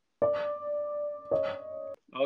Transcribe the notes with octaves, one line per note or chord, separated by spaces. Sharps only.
D5
C#5 D#5